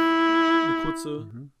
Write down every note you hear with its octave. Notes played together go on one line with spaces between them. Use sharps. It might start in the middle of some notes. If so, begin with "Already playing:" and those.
Already playing: E4